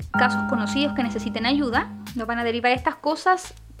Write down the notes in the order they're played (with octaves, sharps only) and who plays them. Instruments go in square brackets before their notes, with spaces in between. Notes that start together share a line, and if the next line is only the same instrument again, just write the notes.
[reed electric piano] G2 G#3 G5 A#5 F6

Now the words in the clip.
casos conocidos que necesiten ayuda. Nos van a derivar estas cosas,